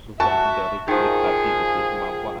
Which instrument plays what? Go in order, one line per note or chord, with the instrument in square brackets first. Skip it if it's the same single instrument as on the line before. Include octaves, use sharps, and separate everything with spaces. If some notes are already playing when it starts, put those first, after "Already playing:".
[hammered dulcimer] F#4 [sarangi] E5 [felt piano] A5
[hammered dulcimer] D#3 F3 [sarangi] G#4